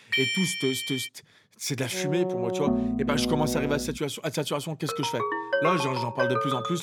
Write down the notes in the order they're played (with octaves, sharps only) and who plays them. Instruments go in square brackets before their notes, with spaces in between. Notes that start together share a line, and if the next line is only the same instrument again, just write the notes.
[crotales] A#6 D7 G7
[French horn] F#3
[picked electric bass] A#1 A3 B3
[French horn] B2
[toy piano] A#4
A#5
G#4
E4
C#5
G4
A5
A#5
C#5
A4
D#6
D#6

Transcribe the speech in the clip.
et tout cette- cette- cette- c'est de la fumée pour moi, tu vois. Et ben, je commence à arriver à saturation. À saturation, qu'est-ce que je fais? Là, j'en parle de plus en plus.